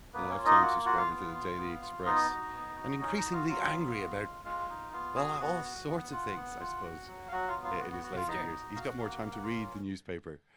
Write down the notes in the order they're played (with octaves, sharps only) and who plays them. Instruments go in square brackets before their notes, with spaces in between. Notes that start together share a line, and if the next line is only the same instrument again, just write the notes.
[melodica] A#3 B3 B4
C#4 C#5
F4
D#4 D#5
A#3 F#4 F#5
F4 F#4 F#5
F4 F5
B3
F4
B3
F4
B3 D#4 D#5
F#4
B3
F#4
C#4 D#4 C#5
D#4 D#5
F#4
F4 F5
F#3 F4 F5
B3
F#4
G#3
G#3 F4 F5
D#4
B3 F4 F5
F#4 G#4 G#5
B3 F#4 F#5
F#4
B3
F4
B3
F4
F#4
F#3
F5
F#3 F#4 F#5
F4 F5
B3
F4 F5
B3 F#4 F#5
F#4 F#5
F#4 F#5
F4 F5
B3 D#4 D#5
F#4
F#4 F5
F#5
A#3 F5
F#5
A#3 F5
F#5
C#4 F4 F5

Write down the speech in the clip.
a lifetime subscriber to the Daily Express, and increasingly angry about, well, all sorts of things, I suppose, in his later true. years. He's got more time to read the newspaper.